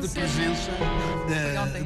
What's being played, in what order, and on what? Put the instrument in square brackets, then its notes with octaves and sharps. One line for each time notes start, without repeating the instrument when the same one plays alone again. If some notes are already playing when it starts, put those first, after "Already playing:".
[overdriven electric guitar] G3 F4 [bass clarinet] A#3
[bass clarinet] A2 [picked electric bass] D#3 E3 [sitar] F#4 G#4 B4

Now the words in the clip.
de ser. Presença, ontem,